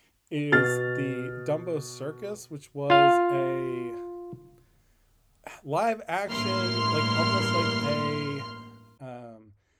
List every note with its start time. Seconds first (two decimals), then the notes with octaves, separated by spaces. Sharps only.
0.52 B2 F6 A6
2.90 F4 F5
6.30 A1 G2 A#3 E4 C6 F6